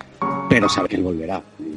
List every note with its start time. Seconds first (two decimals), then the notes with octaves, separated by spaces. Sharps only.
0.22 C#3 F#3 C#6
0.62 D#6
0.66 C#6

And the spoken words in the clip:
Pero sabe que él volverá.